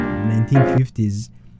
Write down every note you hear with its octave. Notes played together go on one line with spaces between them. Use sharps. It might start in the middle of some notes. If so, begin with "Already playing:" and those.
Already playing: A#2 G3 A#3 D4
C3 F3 G#3 C#4 F4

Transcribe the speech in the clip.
1950s,